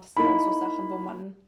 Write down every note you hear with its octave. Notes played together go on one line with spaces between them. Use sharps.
A#3 D#4 E4 B5